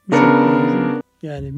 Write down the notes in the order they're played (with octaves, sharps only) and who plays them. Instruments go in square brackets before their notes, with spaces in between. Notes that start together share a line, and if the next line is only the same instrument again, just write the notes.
[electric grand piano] C#3 B3 D4 A#4 D5 C#7